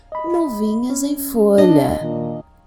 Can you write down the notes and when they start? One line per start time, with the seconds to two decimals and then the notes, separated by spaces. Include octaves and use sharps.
0.12 D#5 B5
0.90 C#4
1.58 D4 D#5
2.01 A#2 D#3